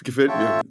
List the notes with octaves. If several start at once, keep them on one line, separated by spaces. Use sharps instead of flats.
F4 A4 C#5 E5 G5